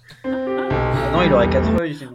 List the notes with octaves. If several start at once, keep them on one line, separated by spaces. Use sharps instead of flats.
C4
G4
B1
B1
G3
E2
A3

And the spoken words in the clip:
Ah non, il aurait quatre œils sinon.